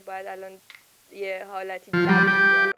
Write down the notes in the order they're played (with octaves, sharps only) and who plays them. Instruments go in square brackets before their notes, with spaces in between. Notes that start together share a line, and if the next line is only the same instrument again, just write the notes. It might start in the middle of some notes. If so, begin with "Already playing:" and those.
[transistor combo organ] F3
G3
G4